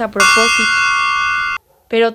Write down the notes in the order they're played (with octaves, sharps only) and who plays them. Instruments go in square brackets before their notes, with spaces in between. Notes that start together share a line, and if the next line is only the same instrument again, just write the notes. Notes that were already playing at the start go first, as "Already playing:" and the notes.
[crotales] C#6 D6 F6 F#6 C7 F7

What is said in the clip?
a propósito, pero